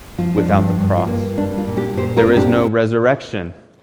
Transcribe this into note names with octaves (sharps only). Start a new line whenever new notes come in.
F3 F4
D4
G2
D4
G2
F4
A#3
G3 D4
F4
A#2
D4 G4
A#2 G4 C5
F4 A#4
C4
D4 G4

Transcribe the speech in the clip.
without the cross. There is no resurrection